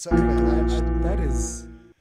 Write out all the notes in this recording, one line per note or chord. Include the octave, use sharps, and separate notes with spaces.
A#1 A#2 E3